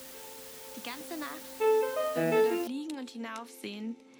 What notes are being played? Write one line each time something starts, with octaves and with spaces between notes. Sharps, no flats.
A4
C5
D#5
E3
A4
F4